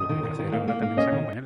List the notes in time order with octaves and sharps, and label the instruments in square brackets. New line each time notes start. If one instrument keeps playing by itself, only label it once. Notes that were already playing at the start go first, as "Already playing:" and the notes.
Already playing: [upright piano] D#6
[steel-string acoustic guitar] D#3
D#3
D#3
A#3
A#3
A#3
[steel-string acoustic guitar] C#4 [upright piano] D#5
[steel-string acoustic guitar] D#3